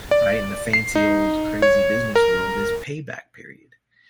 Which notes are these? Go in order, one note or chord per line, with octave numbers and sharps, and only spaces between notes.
D5
C7
D#4
C#5
A#4